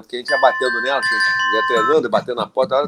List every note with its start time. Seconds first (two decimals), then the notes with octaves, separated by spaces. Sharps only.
0.28 C6 A6
0.66 G6
1.02 C6 A6
1.12 G6
1.20 A6
1.39 C6
1.77 E6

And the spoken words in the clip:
Porque a gente ia batendo nelas, a gente ia treinando, ia batendo na porta, hora